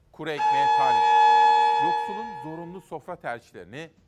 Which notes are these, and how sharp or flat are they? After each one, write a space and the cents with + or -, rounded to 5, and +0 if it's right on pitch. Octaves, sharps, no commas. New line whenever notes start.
A#4 +0 G#5 +45